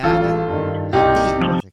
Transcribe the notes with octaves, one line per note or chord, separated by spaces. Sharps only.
A1 F4 A4
G2 D#3
C2 D#4 G4
C3 F3